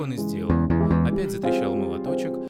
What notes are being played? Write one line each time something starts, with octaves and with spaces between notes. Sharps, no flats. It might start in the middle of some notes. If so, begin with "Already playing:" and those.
Already playing: C#3
E3 G#3
E2 C#3
E2
E3 G#3
E2
G3
C4 F4 G#4 C5
G3
C4 F4 G#4 C5